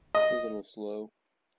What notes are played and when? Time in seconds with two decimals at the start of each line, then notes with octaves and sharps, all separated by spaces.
0.15 D#5